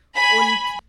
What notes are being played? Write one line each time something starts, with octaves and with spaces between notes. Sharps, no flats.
G#5 B5